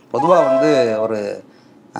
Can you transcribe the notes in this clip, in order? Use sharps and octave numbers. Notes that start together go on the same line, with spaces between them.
G#5
B5
C6
C5
E5